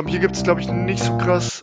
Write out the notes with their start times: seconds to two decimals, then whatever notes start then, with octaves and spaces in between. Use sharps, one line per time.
0.05 C2
0.36 C2
0.69 A#2
1.01 A#2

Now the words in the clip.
allem hier gibt es, glaube ich, nicht so krass